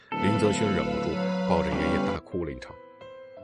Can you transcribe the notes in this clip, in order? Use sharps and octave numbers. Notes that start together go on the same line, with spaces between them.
D1 A4 B4 F5 B5
F#3
G1 D3 G3 C#4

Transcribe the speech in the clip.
林泽轩忍不住抱着爷爷大哭了一场。